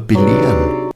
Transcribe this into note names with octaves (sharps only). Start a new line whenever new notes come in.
C3 F#3 D4 D#4 G#4 B4 D5